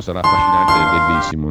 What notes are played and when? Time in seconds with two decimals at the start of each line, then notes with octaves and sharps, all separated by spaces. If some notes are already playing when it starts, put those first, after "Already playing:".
0.24 D4 C6
0.68 F5 C6
1.13 G4